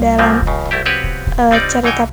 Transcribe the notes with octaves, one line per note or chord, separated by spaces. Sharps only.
G#2 B2 F3 A3 A#3 C4
D#2 C#3
C2 A3 E4 G4
B3 C4 F#4 G4 B4 C#5
G3 C4 D#4 D5
B2 E3 D#4 C#5 G5 G#5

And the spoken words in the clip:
dalam uh, cerita